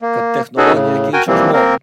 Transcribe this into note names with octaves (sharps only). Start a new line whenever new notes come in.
A#3
B3 C#4 D#4 F#4 G#4 A4
A2 C#3
F#4 A#4 G5 G#5
E3 F3 G3 A#3 C4
A#3 C4 A#4